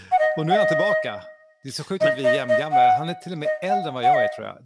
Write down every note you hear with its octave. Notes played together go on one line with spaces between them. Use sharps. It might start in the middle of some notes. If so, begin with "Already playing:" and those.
F#5
D#5
F#5
D#5
D#5
D#5
D#5
F#5
D#5
F#5
F#5
D#5